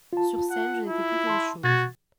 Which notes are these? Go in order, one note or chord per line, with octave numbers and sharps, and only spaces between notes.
F4 A5
F#5
E4
A5 C6
B2 F#4 G#6 A6